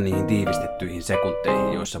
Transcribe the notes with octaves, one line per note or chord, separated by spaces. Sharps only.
D#3 B3 D#4
D5 F5
B4 D5
C3 G3 C4 D#4 G#4 C5